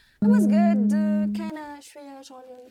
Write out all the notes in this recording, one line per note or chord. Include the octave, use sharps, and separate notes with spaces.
G#3